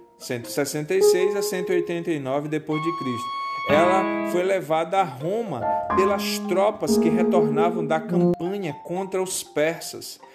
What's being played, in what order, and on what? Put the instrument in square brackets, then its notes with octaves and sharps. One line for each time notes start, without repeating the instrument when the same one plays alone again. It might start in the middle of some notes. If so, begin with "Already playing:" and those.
[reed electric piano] G#4
[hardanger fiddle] C#6
[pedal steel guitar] G#3 E4
[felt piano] D#5 F5 A5
[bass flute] G#3 [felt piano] C6 D6 G#6
[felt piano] A3 A#3 [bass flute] G#4
[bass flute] F3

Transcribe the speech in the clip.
166 a 189 depois de Cristo. ela foi levada a Roma pelas tropas que retornavam da campanha contra os persas.